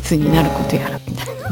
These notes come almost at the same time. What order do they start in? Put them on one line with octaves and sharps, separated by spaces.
G#3 C#3 G3 E2 G2